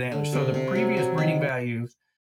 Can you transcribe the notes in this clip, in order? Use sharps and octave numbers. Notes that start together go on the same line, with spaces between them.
D3
C3
C3
F#3
F#3
D#3